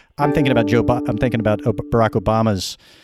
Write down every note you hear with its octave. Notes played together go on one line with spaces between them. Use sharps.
D4 G4 A4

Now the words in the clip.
I'm thinking about Joe. I'm thinking about Barack Obama's